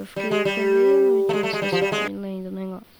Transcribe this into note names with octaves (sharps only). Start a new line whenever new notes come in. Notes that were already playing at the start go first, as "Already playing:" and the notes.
G3
G#3
G3
A3
G#3
A3
G#3
G3
F3
G3
G#3